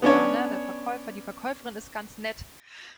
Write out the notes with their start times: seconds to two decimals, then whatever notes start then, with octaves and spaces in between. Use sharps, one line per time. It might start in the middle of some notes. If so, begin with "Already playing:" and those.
0.02 B3 C#4 D4 C#5